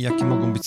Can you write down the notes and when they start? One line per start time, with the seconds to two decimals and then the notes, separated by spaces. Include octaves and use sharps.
0.10 E4
0.21 F#3
0.30 E4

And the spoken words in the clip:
jakie mogą być